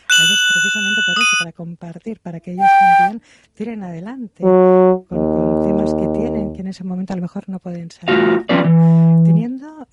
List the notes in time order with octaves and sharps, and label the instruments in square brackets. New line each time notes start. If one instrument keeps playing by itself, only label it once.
[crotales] F#6 E7 F#7
D#6 D#7
[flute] G5
[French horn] F#3
D#2
[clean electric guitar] A2 A#3 F4 F#4 F5
F3 C4 C#4 F4 B4 D5
E3